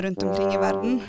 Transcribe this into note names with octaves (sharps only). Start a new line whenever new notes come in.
G2